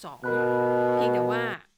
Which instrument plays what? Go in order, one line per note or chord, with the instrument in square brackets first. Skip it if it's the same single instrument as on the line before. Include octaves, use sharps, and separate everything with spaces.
[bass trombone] B2 [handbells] A#4 B5 F#6